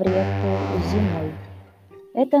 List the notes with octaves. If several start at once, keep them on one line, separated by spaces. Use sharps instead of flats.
G2
E2
F2
F#2
G2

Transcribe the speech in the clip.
реку зимой. Это